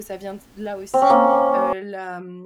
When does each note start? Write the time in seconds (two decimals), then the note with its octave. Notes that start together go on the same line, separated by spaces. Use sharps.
0.94 C4
1.02 C#4
1.10 A#3